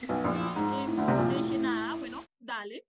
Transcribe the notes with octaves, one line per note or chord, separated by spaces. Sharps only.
B1 B2
A#1 A#2
G#2
A2
D2 D3
C2 C3
A#1 A#2
A2
A2